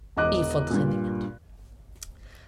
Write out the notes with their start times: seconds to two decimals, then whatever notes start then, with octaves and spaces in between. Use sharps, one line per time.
0.17 E1 E2 D#5 D6 F#6
0.70 G2 A#2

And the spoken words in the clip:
e fonte de rendimento.